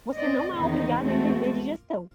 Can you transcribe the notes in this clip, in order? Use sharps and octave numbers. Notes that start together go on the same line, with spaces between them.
C4 D5 D#5
E2 C3 D#3 D#4
E2 G#3 A3 C4 F#4 A4